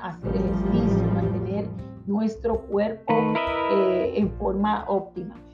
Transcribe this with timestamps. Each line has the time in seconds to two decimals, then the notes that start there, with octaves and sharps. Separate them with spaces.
0.22 A1 F3 G3
3.09 D#3 A3 B4
3.35 E4 A#4 B4 D#5 E5